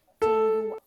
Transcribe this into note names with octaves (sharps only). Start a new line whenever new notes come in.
A4